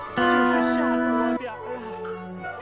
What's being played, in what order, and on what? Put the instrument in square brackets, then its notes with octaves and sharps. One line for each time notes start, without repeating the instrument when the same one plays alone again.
[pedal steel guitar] B3 [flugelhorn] F4
[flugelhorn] E4